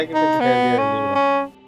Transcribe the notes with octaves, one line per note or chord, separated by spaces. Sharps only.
D#4
B3
C#4
C#4